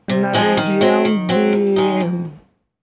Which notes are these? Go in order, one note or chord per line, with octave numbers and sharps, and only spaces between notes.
C3
F3 G#3 C4 D#4
D#3
F#3 C4
D#3
F#3 C4
F2
D#3 G#3 D#4
F2